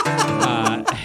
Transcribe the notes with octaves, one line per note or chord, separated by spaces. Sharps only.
D3 E3 A4 C5
A2 D5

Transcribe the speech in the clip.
uh,